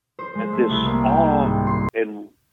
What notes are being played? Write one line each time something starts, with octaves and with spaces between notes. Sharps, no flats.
C5
G#3
A3
C2
A#3
G5
G#4
G#1
C6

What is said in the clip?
that this awe and